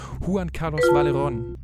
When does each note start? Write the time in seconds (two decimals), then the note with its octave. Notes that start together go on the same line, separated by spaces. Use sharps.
0.78 B4
0.83 F4
0.88 A5